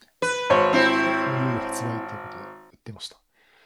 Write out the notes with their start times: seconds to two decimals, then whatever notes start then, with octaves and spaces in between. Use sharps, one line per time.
0.22 B4
0.50 G#1 C5 C#5
0.73 C4 E4